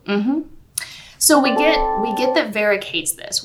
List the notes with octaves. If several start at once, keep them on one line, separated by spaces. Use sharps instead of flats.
C4
D5
A4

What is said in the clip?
Mm-hmm. So we get we get that Varrick hates this.